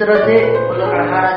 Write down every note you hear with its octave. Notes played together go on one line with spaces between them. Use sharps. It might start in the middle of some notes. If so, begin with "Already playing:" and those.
D5
A#2 C#5
A#2 B4
C5
A#2
G#4
D4